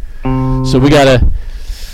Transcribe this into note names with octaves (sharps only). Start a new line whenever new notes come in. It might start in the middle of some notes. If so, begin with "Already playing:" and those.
C3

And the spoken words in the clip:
So we gotta